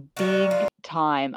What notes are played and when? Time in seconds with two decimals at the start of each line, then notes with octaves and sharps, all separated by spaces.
0.17 D#3 G3 A#3 F#4
0.51 F4